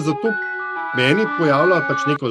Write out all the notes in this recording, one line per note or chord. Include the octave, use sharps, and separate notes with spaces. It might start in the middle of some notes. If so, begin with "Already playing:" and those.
Already playing: G#4
G#5
F#4 F#6
B6
D6
E4 G#5
F#6
B6
D4 D6
G#5
F#6
C#4 C#7
D6